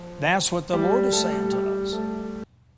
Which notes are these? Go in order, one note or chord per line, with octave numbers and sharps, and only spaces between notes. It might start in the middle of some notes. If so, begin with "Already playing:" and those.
Already playing: F3 F4
G3 G4
A3 A4
G3 G4
G3 G4
A3 A4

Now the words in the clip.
that's what the Lord is saying to us.